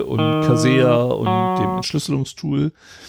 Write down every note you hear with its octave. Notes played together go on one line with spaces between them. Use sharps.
D#3
F#3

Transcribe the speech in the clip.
und Casea und dem Entschlüsselungstool.